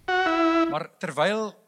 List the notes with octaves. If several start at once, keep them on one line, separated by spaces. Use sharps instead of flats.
F#4
E4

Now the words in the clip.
Maar terwyl